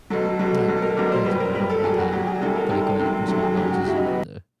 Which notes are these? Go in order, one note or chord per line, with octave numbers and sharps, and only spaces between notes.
B2 F#3 A4
A4
B2 F#3
A4
B2 F#3
A4
A#4
B2 F#3 D5
C5
A#2 G3 B4
A#4
A#2 G3 B4
A4
A#2 F#3 G#4
F#4
A#2 F#3 G4
G#4
C3 D#3 G3 A4
A#4
C3 D#3 G3 A4
C3 D#3 F#3
C3 D#3 F#3 A4
G#4
C#3 F#3 G4
F#4
C#3 F#3 E4
D#4
B3